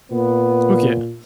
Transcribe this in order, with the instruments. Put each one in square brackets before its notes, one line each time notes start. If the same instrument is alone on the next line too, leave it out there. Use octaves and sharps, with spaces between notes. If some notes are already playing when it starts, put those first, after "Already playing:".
[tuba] A#2 [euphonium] B3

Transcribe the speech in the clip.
Ok.